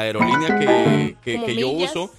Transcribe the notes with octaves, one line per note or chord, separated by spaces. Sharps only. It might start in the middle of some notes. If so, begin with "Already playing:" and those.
A#1 B5 C#7
B5 F#6
G#3 F#5 B6
E4 G4 D#5 G#5 A5
D3 A3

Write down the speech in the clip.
aerolínea que, Como- que, como que yo uso.